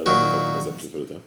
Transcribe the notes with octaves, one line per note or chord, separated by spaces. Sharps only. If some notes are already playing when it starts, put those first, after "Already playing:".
A#2 D#3 F#3 F#4